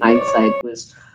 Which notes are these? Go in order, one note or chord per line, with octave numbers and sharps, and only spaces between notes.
C#5
D5
C#5
C#6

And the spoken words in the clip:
hindsight was